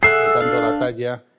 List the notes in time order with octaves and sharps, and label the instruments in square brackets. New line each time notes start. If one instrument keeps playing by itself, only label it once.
[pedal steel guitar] G#4 E5 F#5 [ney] A4 [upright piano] C7
[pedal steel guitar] D4 F5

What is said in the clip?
eh, dando la talla